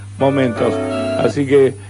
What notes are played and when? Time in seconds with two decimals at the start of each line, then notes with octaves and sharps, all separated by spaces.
0.19 G2 D4
0.56 F#3 C4 D4 E4 A4
0.89 A#3 E5 F6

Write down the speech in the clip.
momentos. Así que